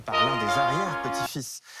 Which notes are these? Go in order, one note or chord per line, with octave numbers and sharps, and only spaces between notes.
G#3 F4 A#4 D#5
C#5 F5
A#3 C#4 F4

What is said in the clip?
par l'un des arrière-petits-fils